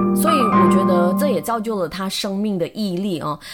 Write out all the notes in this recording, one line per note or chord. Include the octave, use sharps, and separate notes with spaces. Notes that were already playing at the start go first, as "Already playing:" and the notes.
Already playing: A#2 G3 D6
D#6
D6
A#2 G3 C6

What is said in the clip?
所以我觉得这也造就了他生命的毅力哦。